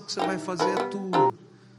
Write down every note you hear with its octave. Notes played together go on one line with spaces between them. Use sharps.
E3 D#4 G4
D#3 F3 B4
G3 B3
C4 D4 F4 G4 A#5